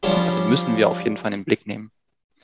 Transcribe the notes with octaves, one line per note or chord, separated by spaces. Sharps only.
F3 G3 B3 C#4 D4 G4